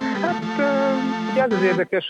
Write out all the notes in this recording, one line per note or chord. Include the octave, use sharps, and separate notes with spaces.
A3 C4
G3 B3
F3 A3
F3 A3
G3 B3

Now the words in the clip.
Hát ugye az az érdekes,